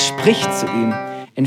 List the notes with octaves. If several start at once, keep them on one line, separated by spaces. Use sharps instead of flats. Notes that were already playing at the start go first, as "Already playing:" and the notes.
Already playing: C#3
C3
G3
G3
G4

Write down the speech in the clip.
spricht zu ihm in